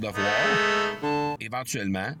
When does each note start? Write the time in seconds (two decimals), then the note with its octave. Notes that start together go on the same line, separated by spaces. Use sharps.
0.13 A3 B3 D#4
0.44 G#3 E6
1.02 D3 A5